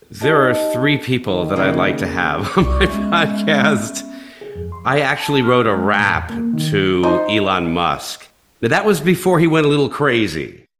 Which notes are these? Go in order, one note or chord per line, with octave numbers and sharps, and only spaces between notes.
D#4 G4 D#5 A5
D#3
C#3 A#3
C2 D5 C#6 D6
G#3 B3 C#4 E5
G#4
F2
C6
A5
F6
G#3
A2
E2
A#3
D#3
D#4 C5